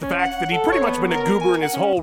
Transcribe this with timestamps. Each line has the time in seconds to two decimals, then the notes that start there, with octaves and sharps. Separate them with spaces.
0.02 C#4
0.19 F#5
0.52 A4
0.72 C#5
0.85 B3
1.10 A#4
1.41 G#5
1.62 F#5
1.74 C#4